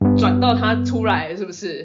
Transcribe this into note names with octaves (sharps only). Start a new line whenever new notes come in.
G2 B3